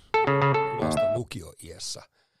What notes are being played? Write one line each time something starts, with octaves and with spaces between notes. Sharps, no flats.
A4
C#3
C#3
A4
D#2
E5